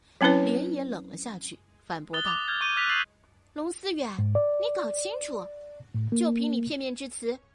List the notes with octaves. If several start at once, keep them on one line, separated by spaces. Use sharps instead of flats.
F#3 C4 C#4 E4 B4 C#5
D#6 F#6 A6 G7
D6 D#6 A6 F7 G7
F6 G6 G#6
C#6 G6 D#7
E6 F#6 G#6 B6 F7
E6 A6 C7 F#7
G#2
D5
A2
A#3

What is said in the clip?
脸也冷了下去，反驳道：“龙思远，你搞清楚，就凭你片面之词